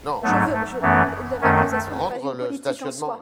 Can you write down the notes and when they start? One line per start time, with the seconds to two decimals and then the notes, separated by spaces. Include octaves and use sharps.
0.22 G#2 F#3 A3 B3
0.53 A3
0.82 F#2 E3 A3 B3
1.41 F#2 D#3 A3 C#4
1.70 A3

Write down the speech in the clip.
Non. Je veux, je- la verbalisation n'est Rendre pas une le politique en stationnement- soi.